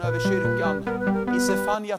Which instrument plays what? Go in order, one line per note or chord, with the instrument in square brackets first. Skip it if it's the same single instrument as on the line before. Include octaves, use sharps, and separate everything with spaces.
[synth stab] A#2 [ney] B4
[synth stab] G3
A#2
G3
[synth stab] B3 [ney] A#4
[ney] B4
[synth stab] G3
[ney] A#4
[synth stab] B3 [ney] B4
[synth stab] G3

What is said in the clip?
över kyrkan. I Sefania